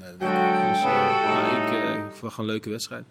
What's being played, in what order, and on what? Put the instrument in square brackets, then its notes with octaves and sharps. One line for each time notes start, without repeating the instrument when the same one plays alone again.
[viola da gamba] D3 G#3 A4 [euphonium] F#3 [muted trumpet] F#4 [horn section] G5
[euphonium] C#3 [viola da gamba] G3 F#4 A4 [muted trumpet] B3
[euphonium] A2 [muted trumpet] D#4